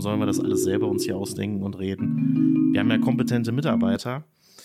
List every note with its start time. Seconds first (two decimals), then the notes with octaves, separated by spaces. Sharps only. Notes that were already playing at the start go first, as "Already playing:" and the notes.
Already playing: C3 F3
0.10 C4 D#4
0.24 D#4
0.30 C#4 F4
0.43 D#4 F#4
0.58 F4 G#4
0.72 D#4 F#4
0.86 C#4 F4
1.99 C3 D#3 A#3 C#4
2.18 G#3 C4
2.36 C4 D#4
2.56 C4 D#4
2.83 A#3 C#4
3.67 A#3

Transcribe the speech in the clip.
sollen wir das alles selber uns hier ausdenken und reden? Wir haben ja kompetente Mitarbeiter.